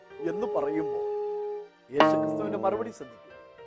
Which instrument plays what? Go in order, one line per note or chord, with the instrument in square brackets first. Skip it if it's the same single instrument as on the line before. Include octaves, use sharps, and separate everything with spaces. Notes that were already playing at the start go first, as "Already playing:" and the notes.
[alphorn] G#4
[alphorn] A2 [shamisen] D#3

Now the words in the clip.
എന്ന് പറയുമ്പോൾ യേശുക്രിസ്തുവിന്റെ മറുപടി ശ്രദ്ധിക്കുക.